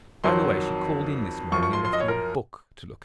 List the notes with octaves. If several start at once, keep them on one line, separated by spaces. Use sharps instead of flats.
F2 D#3 F#3 C6
F#2 F3 C#6
C#6
C6
C6
D#5
C#5
A#4